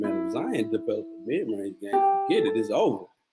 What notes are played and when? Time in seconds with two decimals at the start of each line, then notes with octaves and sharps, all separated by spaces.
0.04 E4
1.93 G4
2.35 A4